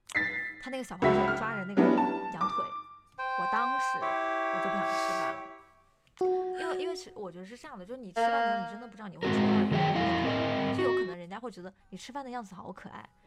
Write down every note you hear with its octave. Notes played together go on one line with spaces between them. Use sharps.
A6 B6 C7
C#2 F#2 F#4 E5 B6
F6
F#3 G3 B3 C#4 D4 E4
A5
D6
C5 G5
E4 G4 C#5
F#4
A#3
G#3 C4 F#4 A#4
D#3 F#3 G#4 D5 G5
F2 E4 F5 G#5
C4 A#4 D#5
F#4